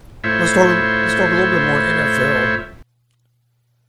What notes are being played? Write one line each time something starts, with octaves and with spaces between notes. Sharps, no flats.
A2 E4 F4 C5 C#5 E5